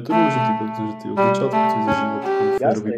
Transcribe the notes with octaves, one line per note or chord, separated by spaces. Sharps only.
A3
G3
A3
C#4
G4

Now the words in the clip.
to důležité, protože ty od začátku chceš zažívat Jasné,